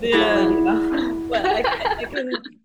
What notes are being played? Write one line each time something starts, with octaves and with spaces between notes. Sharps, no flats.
E4 F#4 G#4 D5 F#5 B5